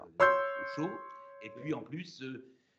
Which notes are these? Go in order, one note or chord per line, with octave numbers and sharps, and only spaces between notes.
C#5 C6 E6 G6